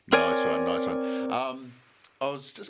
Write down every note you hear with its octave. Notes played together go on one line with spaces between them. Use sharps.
C4 A#4 C#5 D5 G#5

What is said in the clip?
Nice one, nice one. Um, I was just.